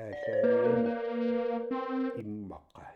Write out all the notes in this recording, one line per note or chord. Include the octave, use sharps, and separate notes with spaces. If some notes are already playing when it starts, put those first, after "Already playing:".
D5
C#5
C5
A#3 B4
A#4
A#4
C4